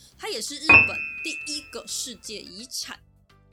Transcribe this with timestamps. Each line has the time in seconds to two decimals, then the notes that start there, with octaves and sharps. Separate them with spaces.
0.69 D#7 E7